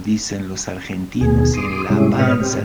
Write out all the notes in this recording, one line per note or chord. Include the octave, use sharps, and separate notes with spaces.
D#2 B2 G#4
C6 D6 D#6
G#2 C3 G3 G#3 C#4 E4
G#2 B2 B4 C#5 D#5 F6
C4 G4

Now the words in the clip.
dicen los argentinos, en la panza